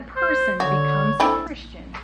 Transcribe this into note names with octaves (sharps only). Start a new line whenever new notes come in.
C5
D3 F#4 C#5
C4 D4 E4 A4